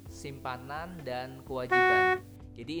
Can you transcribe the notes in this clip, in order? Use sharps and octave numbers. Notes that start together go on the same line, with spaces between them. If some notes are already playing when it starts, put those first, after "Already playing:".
F#4